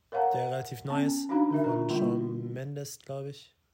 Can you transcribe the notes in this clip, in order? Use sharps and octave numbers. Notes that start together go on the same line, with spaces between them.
A#4 C#5 F5 F#5 A5 A#5
B3 C#4 A5
D4 D#4 F#4 F5 A#5 B5
D3 A#4 E5
F4 A#5
D3 G3 A#3 E4 F4